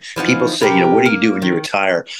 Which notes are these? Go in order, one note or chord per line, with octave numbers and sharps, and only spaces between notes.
E3 F3 D#4 F#5
C3 G4 A#4 B4
A#3
D#3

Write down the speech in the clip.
People say, you know, what do you do when you retire?